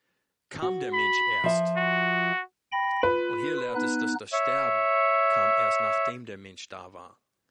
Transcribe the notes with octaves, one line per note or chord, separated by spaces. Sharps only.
F#4
B5
F3 E5
F#4
G5 B5 A#6
F4 B4
B3 D#4 F#6
C#5 E5